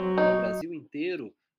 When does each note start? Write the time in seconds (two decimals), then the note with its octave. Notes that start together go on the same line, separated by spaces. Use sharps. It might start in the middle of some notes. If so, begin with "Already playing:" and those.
Already playing: F#3 C4
0.18 D#4